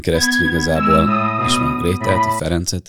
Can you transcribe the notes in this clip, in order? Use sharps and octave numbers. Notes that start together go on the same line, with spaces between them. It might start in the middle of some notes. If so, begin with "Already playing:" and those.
B3 G#6
B3
G#3 E6
A2 D#6
B2 D#6
A2 B5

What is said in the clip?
keresztül igazából ismerem a Grétát, a Ferencet